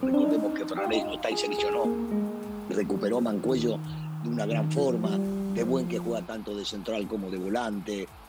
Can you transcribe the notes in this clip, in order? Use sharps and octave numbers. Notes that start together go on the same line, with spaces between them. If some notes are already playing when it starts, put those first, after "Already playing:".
C4
D4
D#4
G4
F4
D#4
F4
G#4
G#4
A#3
G#3
G3
F3
D#3
D#3
F3
G3
F3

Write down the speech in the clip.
Recordemos que Fernández no está y se lesionó. Recuperó Mancuello de una gran forma. De buen que juega tanto de central como de volante.